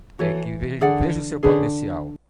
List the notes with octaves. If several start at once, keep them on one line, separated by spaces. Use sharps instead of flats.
E3 F#4 A4 C#5
D3 G#4 D5 F#5
D3 C#4 G#4 B4